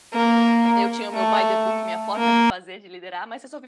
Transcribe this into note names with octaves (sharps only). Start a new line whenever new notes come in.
A#3
A3
A#3